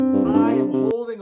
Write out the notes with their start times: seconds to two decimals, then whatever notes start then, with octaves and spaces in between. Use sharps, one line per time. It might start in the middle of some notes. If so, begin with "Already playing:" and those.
Already playing: C4 D4
0.14 G2
0.25 E2
0.33 G2 D4
0.44 A2
0.53 C3
0.73 C3